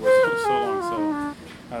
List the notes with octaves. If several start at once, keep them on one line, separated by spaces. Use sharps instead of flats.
C5
A#4
G#4
G4
F4
D#4
D4